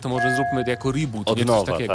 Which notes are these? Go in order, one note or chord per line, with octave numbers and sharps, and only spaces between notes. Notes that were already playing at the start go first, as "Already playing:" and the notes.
F5 G#6